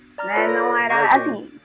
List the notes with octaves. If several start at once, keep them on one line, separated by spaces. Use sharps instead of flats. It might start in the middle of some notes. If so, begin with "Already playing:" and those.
D5 A#5 F6 A6
F4 A4 B4 C#5 D5 B5
A#6
D#5 C#6 D6 G6 A#6
F4 F#4 C#5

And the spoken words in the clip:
né? Não era, assim,